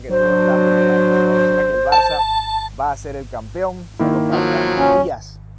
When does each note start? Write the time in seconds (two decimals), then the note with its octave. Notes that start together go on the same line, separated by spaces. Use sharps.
0.10 F#3 D4 C5
1.92 A5
3.99 D#3 A#3 E4
4.32 F3 F#3
4.77 C#4